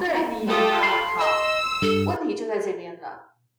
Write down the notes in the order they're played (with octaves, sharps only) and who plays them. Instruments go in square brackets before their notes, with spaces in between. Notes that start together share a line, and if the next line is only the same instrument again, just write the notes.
[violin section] F4 G4 A4 [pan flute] D#6
[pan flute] B5 [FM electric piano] C6
[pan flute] D#5 [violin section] E6
[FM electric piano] G2 [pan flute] A4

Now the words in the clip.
该离的吧？好，问题就在这边了。